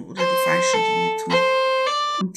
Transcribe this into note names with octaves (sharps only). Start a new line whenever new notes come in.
C5
A4
C5
D5